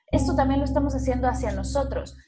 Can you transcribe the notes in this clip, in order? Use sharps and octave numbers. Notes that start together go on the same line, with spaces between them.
C2 A2 C4 C#4